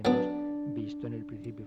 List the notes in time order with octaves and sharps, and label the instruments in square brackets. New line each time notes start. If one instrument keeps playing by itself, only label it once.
[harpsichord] F#3 B3 [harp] D4 D5